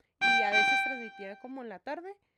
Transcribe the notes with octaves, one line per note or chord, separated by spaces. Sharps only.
G5
G5